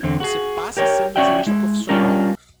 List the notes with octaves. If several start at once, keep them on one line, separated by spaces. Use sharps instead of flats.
E2 D3 C4
F#4 G#4
G4 A#4 C#5 G5
C#4 F#4 D5 E5 G5
G#3 E4
G3 C#4 D4 F4 G4 A#4